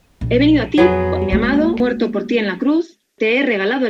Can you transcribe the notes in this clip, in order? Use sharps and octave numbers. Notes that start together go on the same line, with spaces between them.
A#1
F2 F#3 B3 G#4
G#3 A#3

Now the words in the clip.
He venido a ti, mi amado, muerto por ti en la cruz, te he regalado